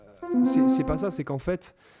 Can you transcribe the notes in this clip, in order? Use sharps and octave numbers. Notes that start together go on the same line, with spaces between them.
F4
B3
C4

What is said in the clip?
c'est pas ça, c'est qu'en fait...